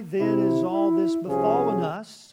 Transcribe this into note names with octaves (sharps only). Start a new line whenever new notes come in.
C3 E4
E4
C2 C3 F3 C#4 G#4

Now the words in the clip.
then is all this befallen us?